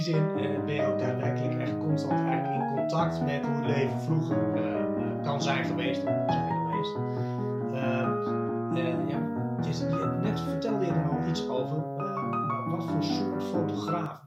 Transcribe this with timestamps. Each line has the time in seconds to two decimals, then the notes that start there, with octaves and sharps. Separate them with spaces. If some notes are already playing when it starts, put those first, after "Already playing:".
Already playing: D#5
0.13 G3
0.35 G#2
0.57 G#2
0.79 G3 D#5
1.01 B2
1.23 B2
1.45 D#3
1.67 G#2
1.89 C#4
2.11 E3 G#5
2.27 G5
2.33 C#3
2.44 G5
2.55 A#3
2.60 G#5
2.77 D#3 E5
2.99 E2
3.21 B3
3.43 A#3
3.65 B2
3.87 B2
4.09 E3
4.31 G#2 C#5
4.53 G#2 C#5
4.75 G3 D#5
4.96 A#2
5.19 A#2
5.41 E3
5.63 G2
5.85 C#4
6.06 B2 E5
6.29 E2 G#5
6.50 E2 A#5
6.72 G#3 B5
6.95 B2
7.16 B2
7.38 G#3
7.60 A#2
7.82 A#2
8.04 G#3 D#6
8.26 A#2
8.48 A#2
8.71 E3
8.93 G2
9.14 A#3
9.36 B2
9.59 E2
9.80 C#4
9.93 D#6
10.02 B2 E6
10.24 E2
10.46 C#4
10.68 C#3
10.90 E2
11.12 B3
11.34 G#3
11.57 C#3
11.78 C#3
12.00 G3 D#6
12.17 C#6
12.22 A#2
12.33 D#6
12.44 A#2
12.50 C#6
12.66 E3
12.88 G2
13.10 B3
13.32 G3
13.54 G#2
13.76 G#2
13.88 E6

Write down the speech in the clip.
zin ben je ook daadwerkelijk echt constant eigenlijk in contact met hoe het leven vroeger kan zijn geweest of moet zijn geweest. ja, je, je, net vertelde je daar al iets over, maar wat voor soort fotograaf